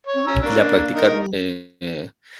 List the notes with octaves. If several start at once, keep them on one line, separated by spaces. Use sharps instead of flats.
C#5
C#4 A#5 E6
A#3 D4
D#4 A#4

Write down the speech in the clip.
y la práctica eh,